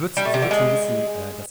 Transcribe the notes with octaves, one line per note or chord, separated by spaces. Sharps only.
G3
A3
C3
D3
G#3